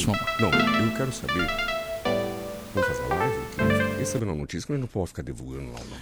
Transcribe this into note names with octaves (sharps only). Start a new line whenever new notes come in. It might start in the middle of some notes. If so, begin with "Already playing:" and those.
E5
E5
E5
E2 B2 A3 F5
E5
D5
E5
D5
F5
E5
F5
E5
A2 G3 B3 D5
C5
B4
G4
A4
G2 D3 A3 C5
D5
C5